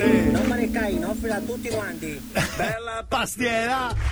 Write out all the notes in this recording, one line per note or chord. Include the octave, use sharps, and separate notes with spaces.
A3 B3 C4 D4 A4